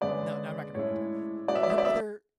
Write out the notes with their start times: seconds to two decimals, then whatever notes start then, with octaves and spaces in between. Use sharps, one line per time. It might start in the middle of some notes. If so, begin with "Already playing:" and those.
0.01 D3 G#3 C#4 G#4 B4 D5
0.75 A2 G#3 C#4 E4 C#5
1.48 G#3 C#4 F#4 B4 D5
1.55 E5
1.63 D5
1.70 E5
1.78 D5
1.85 E5